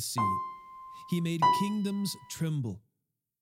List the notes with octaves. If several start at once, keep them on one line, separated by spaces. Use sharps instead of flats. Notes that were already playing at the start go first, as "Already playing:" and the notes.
C6
B5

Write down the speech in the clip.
sea. He made kingdoms tremble.